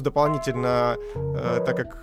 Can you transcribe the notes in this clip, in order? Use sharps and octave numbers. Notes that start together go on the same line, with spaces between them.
E5 C6
G#4
F2 C#3 A#4
F3 A#4 B4 C#5 D#5